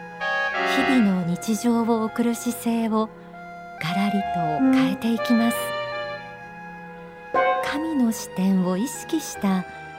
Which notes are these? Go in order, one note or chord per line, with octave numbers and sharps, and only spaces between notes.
C#5 D#5 G5 G#5
F#3 C#4 G4 E5 F5
F5
C4
D5
C5 F#5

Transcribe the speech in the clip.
日々の日常を送る姿勢をガラリと変えていきます。神の視点を意識した